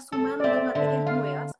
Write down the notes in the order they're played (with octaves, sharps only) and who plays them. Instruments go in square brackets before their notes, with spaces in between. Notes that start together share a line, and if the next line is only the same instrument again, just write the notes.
[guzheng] A4
[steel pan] D5
[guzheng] C4 [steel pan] E5
[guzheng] D3 [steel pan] E5
[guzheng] F4 [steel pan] F5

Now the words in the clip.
sumando materias nuevas